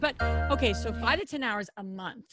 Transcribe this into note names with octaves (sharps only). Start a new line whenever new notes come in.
D#2 A#3 D#5 F5 F6 G6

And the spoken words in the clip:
But okay, so five to 10 hours a month.